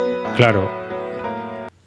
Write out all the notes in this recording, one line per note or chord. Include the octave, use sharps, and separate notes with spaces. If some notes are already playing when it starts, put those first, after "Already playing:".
Already playing: F#3 B3 B4
A2
F#3
F#3
B4
A2 A#3 A#4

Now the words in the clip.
Pues vale, Claro, Pero